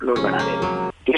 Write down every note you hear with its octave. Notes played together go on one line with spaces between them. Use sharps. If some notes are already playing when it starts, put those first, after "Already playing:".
C3 F3 G#3 C#4
A#3
F#3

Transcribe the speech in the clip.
los ganaderos. ¿Qué